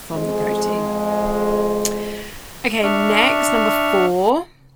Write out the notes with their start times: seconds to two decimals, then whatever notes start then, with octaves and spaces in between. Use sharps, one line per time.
0.13 F2 G#3
2.83 D4 E5 C#6 F6